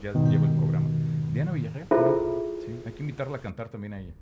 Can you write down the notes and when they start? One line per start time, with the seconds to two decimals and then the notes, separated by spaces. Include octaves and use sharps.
0.14 G#2 B2 D#3
1.91 E4 F4 G#4 A4 C5 E5